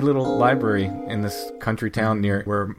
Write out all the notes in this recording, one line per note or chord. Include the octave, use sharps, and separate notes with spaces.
C4 D4 G#4 A#4 B4 F5
G#2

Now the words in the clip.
little library in this country town near where